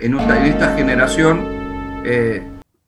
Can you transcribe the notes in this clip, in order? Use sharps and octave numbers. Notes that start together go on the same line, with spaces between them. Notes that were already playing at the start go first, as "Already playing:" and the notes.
F#1 F#2 D#3 G#3 A#3 A4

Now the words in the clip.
en esta, en esta generación eh,